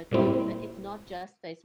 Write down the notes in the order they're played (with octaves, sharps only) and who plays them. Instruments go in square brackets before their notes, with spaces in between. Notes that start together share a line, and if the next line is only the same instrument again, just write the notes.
[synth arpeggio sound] A#2 G3 C4 E4